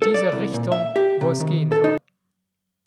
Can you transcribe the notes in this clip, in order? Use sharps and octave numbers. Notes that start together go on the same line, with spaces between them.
A4
D5
C2
A#2
E5
G4
C3
D#3
A4
D#4